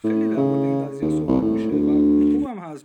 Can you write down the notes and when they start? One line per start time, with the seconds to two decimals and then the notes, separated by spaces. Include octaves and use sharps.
0.04 A2
0.37 C#3
1.02 D#2
1.28 C2
1.42 A2
1.71 D2